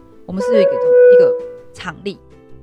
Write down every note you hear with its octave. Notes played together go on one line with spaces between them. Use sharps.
B4
C#5
B4